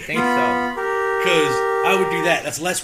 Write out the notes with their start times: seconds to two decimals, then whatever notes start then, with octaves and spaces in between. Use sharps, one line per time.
0.15 B3 F4 B5
0.77 G4 A#4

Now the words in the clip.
think so. Because I would do that. That's less